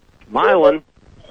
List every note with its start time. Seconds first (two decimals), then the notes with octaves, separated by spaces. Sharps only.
0.42 A4
0.48 C5
0.62 C#5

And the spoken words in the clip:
Milan